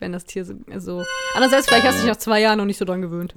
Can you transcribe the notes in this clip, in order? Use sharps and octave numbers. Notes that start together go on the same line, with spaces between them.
C5 F#6
F#2 C#5 D5 G5